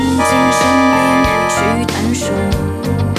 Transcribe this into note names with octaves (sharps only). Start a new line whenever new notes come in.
D5 D#5 G#5 B5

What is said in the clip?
尽生命去探索，